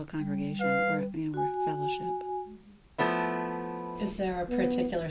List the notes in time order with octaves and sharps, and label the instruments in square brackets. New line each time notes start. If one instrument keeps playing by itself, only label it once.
[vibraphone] G3
[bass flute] B4 [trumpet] F5
[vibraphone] F#4 G#5
[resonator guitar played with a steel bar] F3 A3 B3 E4
[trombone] B3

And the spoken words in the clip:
a congregation. We're you know we're fellowship. Is there a particular